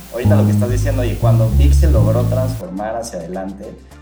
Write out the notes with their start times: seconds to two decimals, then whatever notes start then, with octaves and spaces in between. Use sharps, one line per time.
0.25 G#2
0.69 G#1
1.22 A#1
1.52 C#2
1.97 A1